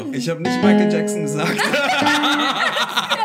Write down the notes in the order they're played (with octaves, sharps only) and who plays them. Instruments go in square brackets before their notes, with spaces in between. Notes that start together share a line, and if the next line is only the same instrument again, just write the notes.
[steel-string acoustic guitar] B3
G#3
D4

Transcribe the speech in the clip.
stimmt. Ich habe nicht Michael Jackson gesagt.